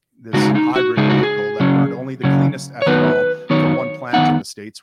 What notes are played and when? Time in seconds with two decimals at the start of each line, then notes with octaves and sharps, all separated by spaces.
0.33 C#3 G#3 D#4 F#4
0.55 D#4
0.76 F#4
0.97 C#3 G#3 D#4 G#4
1.10 F#4
1.23 G#4
1.60 C#3 F#3 C#4
2.24 C#3 F#3 C#4
2.82 C#5
2.86 D#3 F#3 B3 D#4 B4
3.50 D#3 F#3 B3 D#4 C#5
4.13 D#3 B3 D#4 F#5